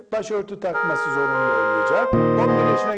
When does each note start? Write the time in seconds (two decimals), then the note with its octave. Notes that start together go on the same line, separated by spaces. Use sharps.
0.74 G#4 A#4
1.33 C5
2.13 A#2 D#3 D#5
2.47 B3 G#4 D#5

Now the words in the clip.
başörtü takması zorunlu olmayacak. 11 yaşına